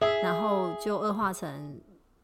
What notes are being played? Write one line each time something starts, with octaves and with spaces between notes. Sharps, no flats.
G#4 E5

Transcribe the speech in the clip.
然后就恶化成